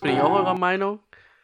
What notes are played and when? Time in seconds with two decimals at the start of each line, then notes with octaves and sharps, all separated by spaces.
0.02 G3
0.07 B2
0.13 D3
0.18 E3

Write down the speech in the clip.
bin ich auch eurer Meinung.